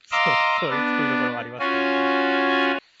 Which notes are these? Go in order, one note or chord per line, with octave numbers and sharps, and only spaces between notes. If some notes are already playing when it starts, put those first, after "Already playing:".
D#5 F5 A#5 C6 D6 E6
B3 D4
C#4 F4 F#4 G#5